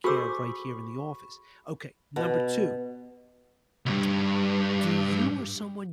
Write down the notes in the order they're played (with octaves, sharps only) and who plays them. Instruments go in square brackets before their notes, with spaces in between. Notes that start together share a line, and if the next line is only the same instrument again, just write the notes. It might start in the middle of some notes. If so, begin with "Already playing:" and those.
[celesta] F#4 D6 [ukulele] G#4 C5 [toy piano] A4 E6 [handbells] B5 C#6
[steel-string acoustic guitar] B2
[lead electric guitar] C#2 G2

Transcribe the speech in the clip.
care of right here in the office. Okay, number two. Do you or someone